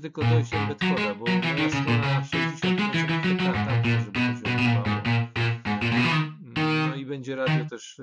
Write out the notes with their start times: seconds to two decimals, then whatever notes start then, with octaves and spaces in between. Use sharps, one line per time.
0.22 A#2
0.53 G#2
0.82 F#3
0.98 G#3
1.27 F#3
1.43 E3
1.58 D#3
1.73 C#3
1.88 A#2
2.04 C#3
2.34 E3
2.64 F#3
2.79 G#3
2.94 E3
3.09 E3
3.24 F#3
3.40 F#3
3.55 G#2
3.70 A#2
3.85 A#2
4.16 B2
4.46 B2
4.59 B2
4.65 A#2
4.86 G#2
5.06 A#2
5.36 A#2
5.66 G#2
5.82 A#2
5.92 A#2
5.97 B2
6.04 E3
6.11 D#3
6.57 D#3
7.48 D#3